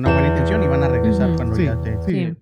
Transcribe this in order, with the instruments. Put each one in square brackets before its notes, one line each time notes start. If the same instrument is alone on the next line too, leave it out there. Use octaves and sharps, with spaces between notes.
[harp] E2 E7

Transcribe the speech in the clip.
una buena intención y van a regresar Ujú. cuando Sí, ya te. sí.